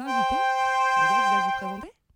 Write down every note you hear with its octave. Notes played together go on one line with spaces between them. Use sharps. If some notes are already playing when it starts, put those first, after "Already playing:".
C5 G5